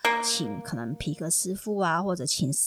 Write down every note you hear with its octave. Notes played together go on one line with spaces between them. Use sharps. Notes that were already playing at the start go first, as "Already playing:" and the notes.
A#3